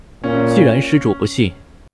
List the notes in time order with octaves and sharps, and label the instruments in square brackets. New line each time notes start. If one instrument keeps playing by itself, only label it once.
[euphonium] A#2 [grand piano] C#4